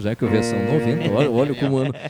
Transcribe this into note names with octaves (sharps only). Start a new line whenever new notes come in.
A#2